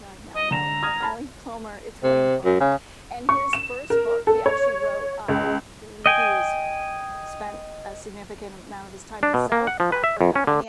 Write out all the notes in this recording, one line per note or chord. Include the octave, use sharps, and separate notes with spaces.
D#5
D3 A#5 E7
D#6 F6 G#6
A5 B5 F6
C3
F#2
C#3
C#6
E7
A#4
A4
C#5
C#2
D#5 G5 G#5
D4
B2
A#3
F#5
F3
B4
E5
F2
C#4
D3